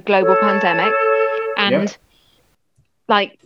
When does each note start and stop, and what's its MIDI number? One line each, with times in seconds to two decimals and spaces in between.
0.19 1.61 69
0.19 1.61 73